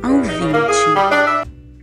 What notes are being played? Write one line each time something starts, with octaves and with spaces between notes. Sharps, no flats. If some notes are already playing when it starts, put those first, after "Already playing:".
E2
D#4
C#3
A#3
G#4
G3
D4
E5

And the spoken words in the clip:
ao 20.